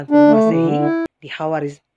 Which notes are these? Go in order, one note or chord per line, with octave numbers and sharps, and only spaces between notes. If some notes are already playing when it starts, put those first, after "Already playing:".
D4
A3
E3
D3
E4